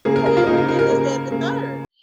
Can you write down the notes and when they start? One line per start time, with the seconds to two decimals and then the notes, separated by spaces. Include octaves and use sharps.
0.05 C#3 A#3 G#4
0.16 A#4
0.26 A#4
0.37 F4
0.47 C#3 A#3 D#4
0.58 F4
0.68 A#4
0.79 A#4
0.89 C#3 A#3
1.31 C#3 A#3